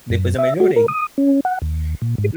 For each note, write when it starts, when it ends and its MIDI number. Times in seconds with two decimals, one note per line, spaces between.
0.10 0.34 42
0.38 0.54 76
0.60 0.71 66
0.76 0.86 70
0.88 1.07 87
1.18 1.40 61
1.45 1.59 78
1.62 1.95 39
2.02 2.15 46
2.18 2.31 44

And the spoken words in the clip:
Depois eu melhorei. E Hum.